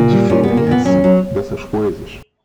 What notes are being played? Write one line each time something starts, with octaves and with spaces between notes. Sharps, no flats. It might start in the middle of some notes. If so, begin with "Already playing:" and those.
Already playing: A#2
G3
A#2 C#4
A#2 B3
A#3
A#2 B3
F#3 C#4
F#3